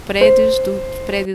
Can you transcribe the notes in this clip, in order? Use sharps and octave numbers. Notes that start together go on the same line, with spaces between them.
C5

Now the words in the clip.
prédios, do prédio